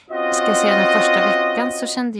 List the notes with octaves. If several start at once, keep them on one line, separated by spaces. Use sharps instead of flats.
C4 C#4 F4 F#4 D#5